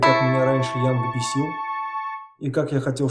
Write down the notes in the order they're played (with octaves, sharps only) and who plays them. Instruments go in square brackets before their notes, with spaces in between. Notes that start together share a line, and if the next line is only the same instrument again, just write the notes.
[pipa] E4 [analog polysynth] A5 C#6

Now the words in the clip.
как меня раньше Янг бесил, и как я хотел,